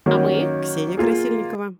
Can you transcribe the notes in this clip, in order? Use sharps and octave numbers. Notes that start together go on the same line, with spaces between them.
D#3 F#3 A#3 C#4 F#4
A#3 F4 G#4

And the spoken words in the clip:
А мы... Ксения Красильникова.